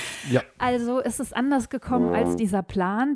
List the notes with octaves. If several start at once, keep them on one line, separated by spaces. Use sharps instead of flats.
F2